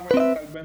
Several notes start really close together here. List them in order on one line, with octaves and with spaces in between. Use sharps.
B4 C4 D#5 E5